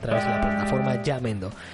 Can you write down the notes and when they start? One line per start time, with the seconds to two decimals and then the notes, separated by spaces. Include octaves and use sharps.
0.11 G#3 G4 D5 E5 G5